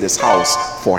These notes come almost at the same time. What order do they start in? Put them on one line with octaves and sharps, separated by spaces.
C#5 A5 D5 F#5 C6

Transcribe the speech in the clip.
this house for